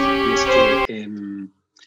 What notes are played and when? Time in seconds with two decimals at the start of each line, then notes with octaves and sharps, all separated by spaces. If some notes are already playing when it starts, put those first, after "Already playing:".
Already playing: C#4 G4
0.47 C5